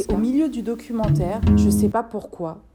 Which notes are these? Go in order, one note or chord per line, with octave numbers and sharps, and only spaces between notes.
D4
D3 E3
G2
E2 G#2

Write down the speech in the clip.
Et au milieu du documentaire, je sais pas pourquoi.